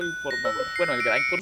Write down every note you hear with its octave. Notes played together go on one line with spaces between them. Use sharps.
F#6
A#6
E6
C7
D7
C#7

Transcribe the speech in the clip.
el pornogore. Bueno, el grindcore